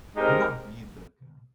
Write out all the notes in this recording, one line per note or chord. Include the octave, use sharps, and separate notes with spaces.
G#3 C4 D#4 G4 A#4